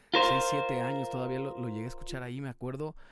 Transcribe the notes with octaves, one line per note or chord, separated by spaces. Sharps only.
F4 A#4 C5